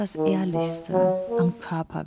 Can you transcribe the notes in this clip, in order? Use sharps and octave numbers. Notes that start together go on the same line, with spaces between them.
D#3
E3
F#3
A#3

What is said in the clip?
das Ehrlichste am Körper,